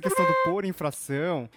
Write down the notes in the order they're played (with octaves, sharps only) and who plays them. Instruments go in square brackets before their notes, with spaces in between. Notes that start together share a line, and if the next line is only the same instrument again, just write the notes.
[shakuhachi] C5
G4
C5